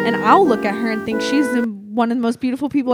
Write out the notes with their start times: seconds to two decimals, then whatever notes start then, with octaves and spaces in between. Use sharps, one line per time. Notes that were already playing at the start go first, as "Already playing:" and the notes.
Already playing: D#3 G3 B3 D#4 G#4 A#4
0.44 A3 C#4 F4 G4 A#4
1.11 A3 C#4 E4 A4 B4